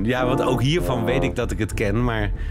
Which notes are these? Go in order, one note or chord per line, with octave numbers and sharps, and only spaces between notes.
A#2 E3 B3 D4 F4
F2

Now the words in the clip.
Ja, want ook hiervan weet ik dat ik het ken, maar